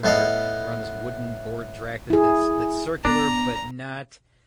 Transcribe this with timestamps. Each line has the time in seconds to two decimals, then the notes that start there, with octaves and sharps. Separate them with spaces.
0.04 A2 B3 A4 D#5 F5
2.10 E4 G#4
3.05 B3 D4 A#5